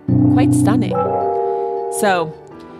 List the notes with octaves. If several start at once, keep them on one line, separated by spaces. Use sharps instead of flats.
G2 B2 F#3 C4 D4 F4
B4 C#5 G5 G#5 E6
G4 A#4 D#5 F5 G#5